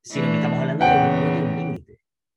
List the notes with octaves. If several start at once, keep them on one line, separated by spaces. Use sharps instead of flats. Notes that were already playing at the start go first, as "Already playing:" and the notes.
E3 A3 D4
E2 A#2 C#3 F#5 G5